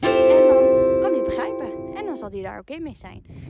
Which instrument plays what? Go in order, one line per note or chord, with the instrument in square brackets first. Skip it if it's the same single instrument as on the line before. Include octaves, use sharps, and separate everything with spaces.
[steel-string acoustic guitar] C4 E4 F4 G4 A4 C5